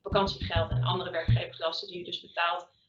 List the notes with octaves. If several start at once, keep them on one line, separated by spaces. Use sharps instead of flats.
D#3
C#3
F#2
G#2
B2
A#2